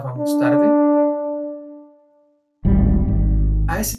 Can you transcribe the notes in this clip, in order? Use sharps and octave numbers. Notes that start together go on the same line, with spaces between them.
D4
D1 G#1 G3
G#1